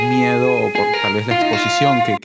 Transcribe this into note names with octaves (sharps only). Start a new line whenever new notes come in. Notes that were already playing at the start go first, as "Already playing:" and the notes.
Already playing: G#4
G#4
A#4
F4
D#4
F4